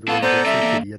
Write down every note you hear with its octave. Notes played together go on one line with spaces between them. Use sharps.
B3 C4 A4 F5 A5
B3 A4 C5 D5 A#5
G3 C4 E5
E3 A#3